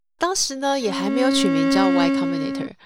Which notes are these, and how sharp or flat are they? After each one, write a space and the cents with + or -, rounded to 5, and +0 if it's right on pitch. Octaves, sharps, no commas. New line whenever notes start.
C#4 -25